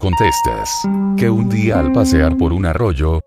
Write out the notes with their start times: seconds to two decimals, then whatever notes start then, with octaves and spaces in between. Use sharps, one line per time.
0.13 A#5
0.84 G3
1.75 C4